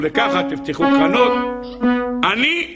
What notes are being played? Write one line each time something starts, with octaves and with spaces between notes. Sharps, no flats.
C#4
C#4
B3
B3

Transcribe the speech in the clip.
לקחת, תפתחו קרנות. אני